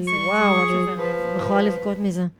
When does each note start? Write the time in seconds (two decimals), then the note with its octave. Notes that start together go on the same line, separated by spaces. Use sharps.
0.08 C#6
0.40 G#4
0.98 F3 B4
1.43 B4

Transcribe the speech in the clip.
זה- זה וואו, מאוד אני שובר לב. יכולה לבכות מזה.